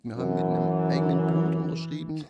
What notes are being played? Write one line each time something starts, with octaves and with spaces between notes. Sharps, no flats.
F#2 E3